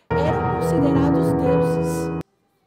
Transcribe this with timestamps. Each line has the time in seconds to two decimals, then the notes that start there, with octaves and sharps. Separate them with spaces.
0.10 E2 A#4
0.27 E2
0.44 E2
0.61 E3
0.77 C#3
0.95 E2
1.12 E3
1.29 E2
1.45 E2 B4